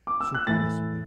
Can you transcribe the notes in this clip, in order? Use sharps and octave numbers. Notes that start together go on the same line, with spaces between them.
D6
E6
F#6
A2 E3 A6